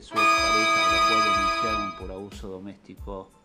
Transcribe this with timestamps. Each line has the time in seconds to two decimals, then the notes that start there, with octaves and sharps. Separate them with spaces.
0.12 E4 D#6